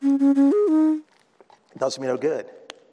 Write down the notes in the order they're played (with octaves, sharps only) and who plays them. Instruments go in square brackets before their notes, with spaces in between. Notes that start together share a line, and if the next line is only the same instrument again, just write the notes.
[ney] C#4
C#4
C#4
G#4
D#4